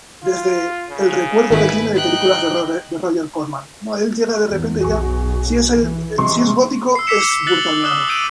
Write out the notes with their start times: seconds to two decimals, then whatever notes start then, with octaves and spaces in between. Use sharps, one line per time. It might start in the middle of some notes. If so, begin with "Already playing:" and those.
0.23 F4
0.90 C#3
1.50 G#1 D#3 E4 B4
1.95 D#4 G5 F#6
4.51 E2
4.81 B1 F#2 F#4 G#4 C#6
5.75 E3
6.18 C3 G#3 C6 C#6
6.95 E6 C7
7.07 D6 E6 B6 C#7 E7
7.47 F#6 A6 C#7 F#7 G7
7.84 D#6 E6 E7 G7
8.08 D6 E6 G6 D7 D#7 F#7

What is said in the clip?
desde el recuerdo que tiene de películas de, de Roger Corman. ¿no? Él llega de repente ya, si es, si es gótico, es burtoniano.